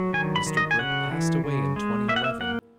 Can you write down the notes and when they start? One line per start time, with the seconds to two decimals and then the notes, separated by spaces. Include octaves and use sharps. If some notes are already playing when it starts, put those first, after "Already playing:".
Already playing: F#3
0.13 D#3 G#5
0.36 B5
0.47 D#3
0.57 D#5
0.71 G#5
0.79 C#3 F#5
1.11 E3
1.44 C#3
1.76 G#3
2.08 A#3 E5
2.16 F#5
2.24 E5
2.41 A#3 F#5